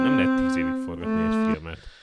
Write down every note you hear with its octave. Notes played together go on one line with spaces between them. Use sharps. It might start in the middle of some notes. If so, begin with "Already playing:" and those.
Already playing: C4
A3